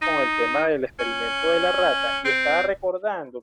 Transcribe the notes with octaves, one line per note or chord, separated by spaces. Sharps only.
D#4
C#4
C4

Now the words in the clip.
con el tema del experimento de la rata. Y estaba recordando,